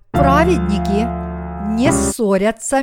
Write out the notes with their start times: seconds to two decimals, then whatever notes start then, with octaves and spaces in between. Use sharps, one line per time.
0.14 D2 D3 F3 F5
1.85 C#2 C#3 G3